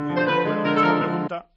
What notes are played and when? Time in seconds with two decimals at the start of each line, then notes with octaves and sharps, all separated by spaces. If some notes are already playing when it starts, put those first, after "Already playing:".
Already playing: D3
0.10 F3
0.16 C5
0.27 D3 B4
0.45 G#3
0.64 D3 A#4
0.76 A4
0.83 F3 A#4
1.01 D3